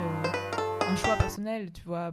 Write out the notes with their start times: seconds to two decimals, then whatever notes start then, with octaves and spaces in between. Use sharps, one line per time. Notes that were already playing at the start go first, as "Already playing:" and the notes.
Already playing: G2 F3
0.24 C5
0.34 B4
0.53 A#4
0.58 A4
0.81 G#4
1.04 G4
1.20 A4